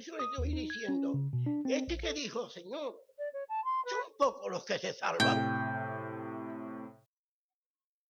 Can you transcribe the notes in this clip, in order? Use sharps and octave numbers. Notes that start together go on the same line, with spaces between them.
D#6
D#2
D#4
G#6
C#4
C#3
B2
D4
C4
A#1
A4
D5
C#5
A5
C6
B4
A2 C3 G5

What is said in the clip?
eso les estoy diciendo, este que dijo, Señor, son pocos los que se salvan.